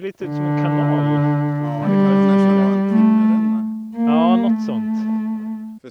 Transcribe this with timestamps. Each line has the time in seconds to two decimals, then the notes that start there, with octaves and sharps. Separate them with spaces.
0.25 D3
1.85 G3
2.90 A3
3.96 A#3
4.49 A3